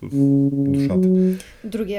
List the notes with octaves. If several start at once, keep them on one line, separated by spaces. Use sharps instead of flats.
C#3
C#3
F#3